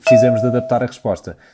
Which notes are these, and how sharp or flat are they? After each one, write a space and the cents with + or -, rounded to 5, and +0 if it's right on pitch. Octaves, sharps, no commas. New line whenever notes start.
E5 -25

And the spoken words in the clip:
precisemos de adaptar a resposta.